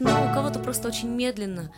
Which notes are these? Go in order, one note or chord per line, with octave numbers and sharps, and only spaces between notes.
G1 A#2 A3 F#4 E5 F#5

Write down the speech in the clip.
но у кого-то просто очень медленно.